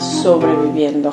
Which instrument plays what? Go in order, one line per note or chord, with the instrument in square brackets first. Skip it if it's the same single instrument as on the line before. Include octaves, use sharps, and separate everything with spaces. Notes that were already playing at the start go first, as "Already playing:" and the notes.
Already playing: [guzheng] C3 F3
[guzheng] F2 [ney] D#4
[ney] F4
[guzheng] C3 F3 [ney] G4
[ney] A4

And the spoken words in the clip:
sobreviviendo.